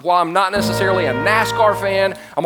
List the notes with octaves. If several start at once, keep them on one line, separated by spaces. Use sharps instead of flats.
A1 A#4